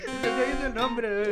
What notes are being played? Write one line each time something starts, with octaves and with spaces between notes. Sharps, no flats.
C4
F#4 F5 G5
A5 A#5